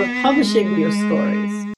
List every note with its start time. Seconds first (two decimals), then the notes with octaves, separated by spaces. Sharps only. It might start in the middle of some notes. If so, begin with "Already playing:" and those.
Already playing: B3
0.41 G#3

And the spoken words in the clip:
of publishing your stories?